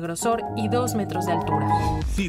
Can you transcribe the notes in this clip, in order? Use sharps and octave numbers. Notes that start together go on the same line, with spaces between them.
G#3 F#5 A#5
F5 G#5
G#2
F#5
D#3 F#5
F5
G#2 F#5
F5 G#5
G#3
B5
F#5 A#5
G#2
G#5 B5
D#3 G#5 B5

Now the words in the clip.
grosor y 2 metros de altura. Si